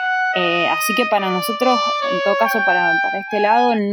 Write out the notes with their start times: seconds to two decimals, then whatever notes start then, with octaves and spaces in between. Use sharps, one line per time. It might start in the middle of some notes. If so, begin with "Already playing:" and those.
Already playing: F#5
0.34 D#5
1.18 D5
1.61 D5
2.02 C#5
2.45 G5
3.29 G#5